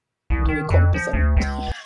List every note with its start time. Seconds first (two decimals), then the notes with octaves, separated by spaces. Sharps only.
0.30 C2
0.49 D#3
0.70 F2
0.94 F3
1.13 D2
1.37 C#2